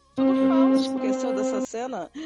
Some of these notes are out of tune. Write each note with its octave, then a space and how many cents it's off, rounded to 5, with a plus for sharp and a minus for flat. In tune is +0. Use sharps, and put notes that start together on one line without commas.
C4 +25
C4 -10